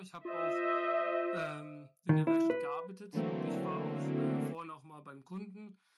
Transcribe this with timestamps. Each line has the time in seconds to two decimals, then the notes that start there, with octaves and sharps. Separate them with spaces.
0.25 F4 C5 D#5 E5
2.09 D#3
2.27 E4
2.50 B4
3.13 D3 E3 F#3 A3 A#3 C4